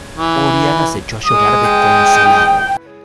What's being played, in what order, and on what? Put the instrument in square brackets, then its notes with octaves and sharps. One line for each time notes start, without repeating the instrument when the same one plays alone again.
[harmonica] E3
G#3 D#6
[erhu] G5